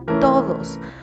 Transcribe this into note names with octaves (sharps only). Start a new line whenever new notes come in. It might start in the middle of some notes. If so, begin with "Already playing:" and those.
E3 A3 C#4 E4 A#4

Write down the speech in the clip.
todos.